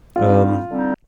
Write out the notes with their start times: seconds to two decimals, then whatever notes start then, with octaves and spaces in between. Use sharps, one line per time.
0.15 D3 G3 C4 D#4 F4
0.70 D3 G3 C4 D#4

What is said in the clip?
ähm,